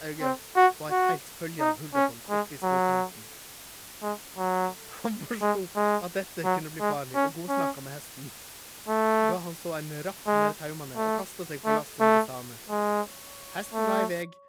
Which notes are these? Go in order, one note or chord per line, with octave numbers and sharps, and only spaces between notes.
C4
F#4
F#4
D#4
C#4
G#3
F#3
G#3
F#3
G#3
G#3
F#3
G#3
C#4
C#4
A3
G#3
A3
A3
A3
G#3
A3